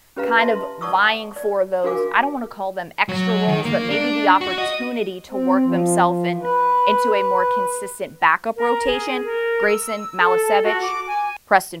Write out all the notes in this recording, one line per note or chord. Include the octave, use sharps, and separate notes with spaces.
C#4 G4 B4 F5 A#5
D#5 E5 A5 C6
D5 F#5 A5 C#6 D#6 E6
D5
D4 F#4 A#4 F5 G#5 D6
F#3
D#3
A#3
D4
F#4
D#5
C4
F3
B4
A#4
G#4
A#4
E6
A4
A4
F#4
D6
G#5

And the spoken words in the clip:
kind of vying for those, I don't want to call them extra roles, but maybe the opportunity to work themselves in into a more consistent backup rotation. Graeson Malashevich, Preston